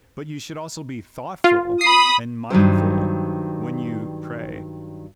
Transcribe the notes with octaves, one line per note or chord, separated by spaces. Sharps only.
F4
B5 D#6 C7
G2 D#3 F#3 C5